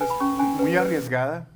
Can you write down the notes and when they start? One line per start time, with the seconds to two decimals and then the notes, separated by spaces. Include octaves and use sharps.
0.01 B4 G#5
0.10 B5
0.20 C#4 C#6
0.39 C#4 G#5
0.59 B4
0.80 B4